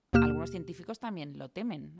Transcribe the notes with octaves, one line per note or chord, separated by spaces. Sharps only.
D#2 B2 A#3 G4 F6 E7